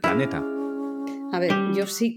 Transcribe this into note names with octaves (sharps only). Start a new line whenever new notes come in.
G#3 C#4 E4 D5 F5
G3 G4
F#3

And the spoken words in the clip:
planeta. A ver, yo sí